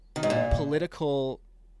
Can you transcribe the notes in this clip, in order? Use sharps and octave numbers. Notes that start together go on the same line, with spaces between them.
D#3
G#2
A#2